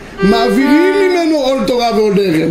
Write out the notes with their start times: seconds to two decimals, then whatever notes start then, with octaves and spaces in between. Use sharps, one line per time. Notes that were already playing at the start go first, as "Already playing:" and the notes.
0.19 G4
0.62 D4